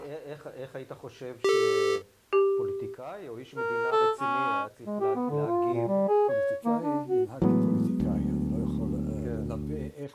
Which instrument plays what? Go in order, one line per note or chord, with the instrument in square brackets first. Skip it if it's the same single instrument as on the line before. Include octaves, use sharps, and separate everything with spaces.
[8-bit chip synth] G4 A4
[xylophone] G4
[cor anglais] A#4
A4
C#4
[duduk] G#3
G4
B3
D3
F4
A#2
G3
G#4
C#5
A#3
D4
F#4
[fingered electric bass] A2 E3 [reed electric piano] F#3 G#3 B3
[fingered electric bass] D2